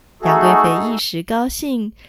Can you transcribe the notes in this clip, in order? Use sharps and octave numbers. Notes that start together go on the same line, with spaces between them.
A3 D#4 F#4 G#4 A4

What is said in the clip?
杨贵妃一时高兴，